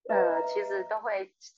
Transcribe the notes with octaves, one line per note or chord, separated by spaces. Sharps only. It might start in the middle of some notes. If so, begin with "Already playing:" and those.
B4 D#5 E5 A#5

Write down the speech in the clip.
呃，其实都会